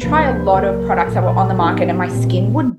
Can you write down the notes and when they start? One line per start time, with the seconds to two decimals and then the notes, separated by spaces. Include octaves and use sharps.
0.01 D2 C3 F3 A#3 D4 B4
0.19 C5
0.36 B4
0.46 A4
0.53 C#2 C#3 F#3 A#3 A#4
0.80 A#4
1.06 A#1 A#2 F#3 A4
1.23 A4
1.40 A4
1.57 A2 F#3 B3 D#4 G4
2.10 A#2 G3 C4